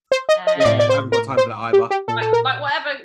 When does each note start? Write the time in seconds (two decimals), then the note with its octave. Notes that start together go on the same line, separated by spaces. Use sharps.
0.12 C5
0.29 D#5
0.47 D#5
0.60 D#5
0.64 A2 D5
0.79 D5
0.89 C5
1.12 A#4
1.37 C5
1.73 G4
1.90 G4
2.08 A#2 A4
2.21 A4
2.33 A#4